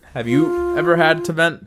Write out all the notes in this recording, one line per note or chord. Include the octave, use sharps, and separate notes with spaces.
F4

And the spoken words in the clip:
Have you ever had to vent?